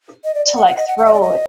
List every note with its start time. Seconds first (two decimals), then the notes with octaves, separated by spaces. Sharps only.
0.24 D#5
0.34 D5
0.46 D5
0.56 F#5
0.67 F#5
0.77 D#5
0.88 F#5
0.98 F#5
1.06 D#5
1.13 D5
1.22 D#5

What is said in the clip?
to like throw it,